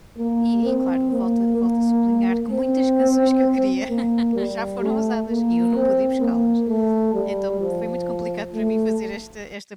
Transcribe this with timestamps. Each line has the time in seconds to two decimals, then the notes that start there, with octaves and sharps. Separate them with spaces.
0.18 A#3
0.65 C4
1.11 A#3
1.57 A#3
2.51 C4
3.90 A#3
4.35 G3
4.82 A3
5.29 A#3
5.75 C4
6.21 A#3
6.68 A3
7.14 G3
7.61 F3
8.53 A3